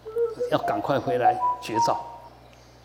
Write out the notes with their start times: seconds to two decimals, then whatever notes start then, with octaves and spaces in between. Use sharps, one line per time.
0.05 A4
0.15 A#4
0.25 A4
0.39 B4
0.50 D#5
0.62 F5
1.07 F5
1.23 F#5
1.40 B5
1.74 A#5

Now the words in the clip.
要赶快回来绝招。